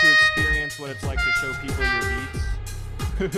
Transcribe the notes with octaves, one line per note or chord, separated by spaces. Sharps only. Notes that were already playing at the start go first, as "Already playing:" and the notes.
Already playing: D#5
F5
G4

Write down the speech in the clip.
to experience what it's like to show people your beats,